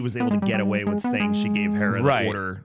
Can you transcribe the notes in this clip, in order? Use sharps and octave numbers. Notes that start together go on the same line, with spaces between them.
B3
G#3
G3
G3
G#3
B3
G#3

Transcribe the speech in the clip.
was able to get away with saying she gave Hera right. the order.